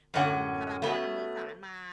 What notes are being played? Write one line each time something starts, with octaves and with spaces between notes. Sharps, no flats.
F#2 A2 D3 C#4 F#5
A3 B3 C#4 F#4